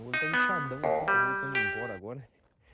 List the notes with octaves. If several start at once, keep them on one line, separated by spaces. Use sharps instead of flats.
D#4
B3
D#2
G3
G4